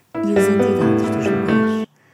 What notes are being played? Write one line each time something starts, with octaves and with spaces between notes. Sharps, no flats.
E4
G3
B3
A2
E4
G3
A3